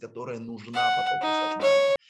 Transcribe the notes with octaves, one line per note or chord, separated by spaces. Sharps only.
F#5
D#4
C#5